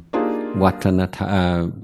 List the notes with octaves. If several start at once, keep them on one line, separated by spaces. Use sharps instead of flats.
A#3 D4 D#4 F4 G4 G#4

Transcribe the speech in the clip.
วัฒนธรรม